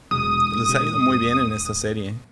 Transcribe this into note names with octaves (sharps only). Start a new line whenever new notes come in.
E1 D#6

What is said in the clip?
pues les sí, ha ido muy bien en esta serie.